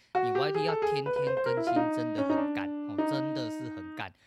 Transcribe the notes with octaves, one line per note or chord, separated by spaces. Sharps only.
F#4
G4
G#4
A4
G#4
B4
B4
C5
C5
A#4
E4
F4
D#4
C#4
D#4
D4
D#4